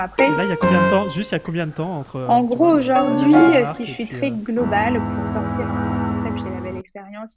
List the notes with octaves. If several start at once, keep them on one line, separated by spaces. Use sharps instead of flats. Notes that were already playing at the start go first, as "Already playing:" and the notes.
A#4
F#2 C5
D4 C#5
C#4 F4 F5 F#5
E2 G#2